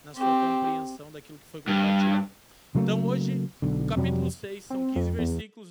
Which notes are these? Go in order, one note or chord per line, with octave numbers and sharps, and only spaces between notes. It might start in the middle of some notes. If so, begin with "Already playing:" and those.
C4 G4
G2
C#3 F#3 A3 A#3
B1 D3
F2 C3 F#3 G3
C4
F2
E2